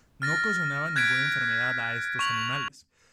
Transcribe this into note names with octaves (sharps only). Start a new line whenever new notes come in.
F6 A6 A#6
F#6 G#6 A6 B6 D7
C#6 F7 F#7